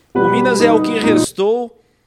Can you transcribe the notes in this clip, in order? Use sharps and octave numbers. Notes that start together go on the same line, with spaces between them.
B2 G3 B4
D#4
A#2 G#3 D#4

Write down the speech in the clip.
O Minas é o que restou